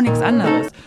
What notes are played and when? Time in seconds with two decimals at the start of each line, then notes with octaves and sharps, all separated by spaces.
0.07 A#2 D#3
0.32 C#4
0.44 A3 D#4 A4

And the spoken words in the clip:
nichts anderes.